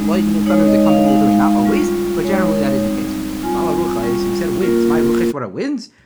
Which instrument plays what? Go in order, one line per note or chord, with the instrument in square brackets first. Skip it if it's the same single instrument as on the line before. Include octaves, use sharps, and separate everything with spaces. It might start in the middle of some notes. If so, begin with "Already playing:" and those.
Already playing: [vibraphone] G#3 D#4
G#3 D#4 C#5
D#5
F5
G#3 D#4 F5
G3 C#4 F4
G#3 D#4 C#5
G3 C4 D#4
G3 C4 F4 G#5
G3 C#4 F4
A#3 C#4 F4 A#4